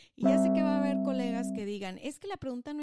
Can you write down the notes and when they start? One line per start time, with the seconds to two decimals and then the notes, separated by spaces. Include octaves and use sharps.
0.23 G3 C4 E5